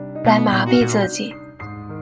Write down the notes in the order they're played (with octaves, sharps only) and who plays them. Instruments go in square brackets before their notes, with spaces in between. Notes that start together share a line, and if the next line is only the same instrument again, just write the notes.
[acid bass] B2 [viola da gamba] B3
[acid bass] A#2
[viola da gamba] F#4
[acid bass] A#2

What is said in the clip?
来麻痹自己，